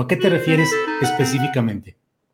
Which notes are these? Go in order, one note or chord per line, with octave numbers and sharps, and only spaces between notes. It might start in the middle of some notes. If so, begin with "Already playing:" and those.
F#4
C5
C4
B5
A4
D#4
F#5
C4
F#5